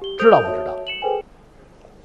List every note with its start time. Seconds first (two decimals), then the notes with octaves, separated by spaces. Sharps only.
0.02 G4 G7
0.19 A4 C5 D#6 G6 D7 F7
0.44 F#4 C#5 E5 A5
0.87 C#7 E7 F#7
1.02 G#4 A4 B4 C5 G5 G#5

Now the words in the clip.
知道不知道？